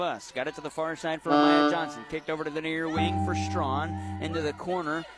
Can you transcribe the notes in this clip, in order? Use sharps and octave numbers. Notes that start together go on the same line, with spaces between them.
D3
F#2 G3 D#4 G5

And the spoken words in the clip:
us. Got it to the far side for Amaya Johnson. Kicked over to the near wing for Strawn. Into the corner.